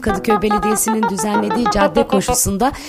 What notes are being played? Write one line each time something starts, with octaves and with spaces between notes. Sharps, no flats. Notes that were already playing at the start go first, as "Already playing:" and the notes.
E2 B2 G4
G#4
G#4
G#4
G4
A4
A#4
A4
G#2 E3 A#4
A4
G#4
D4
C#4
C4
B3